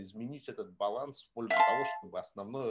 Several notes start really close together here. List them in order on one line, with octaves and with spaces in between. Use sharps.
E5 F5 C6 A5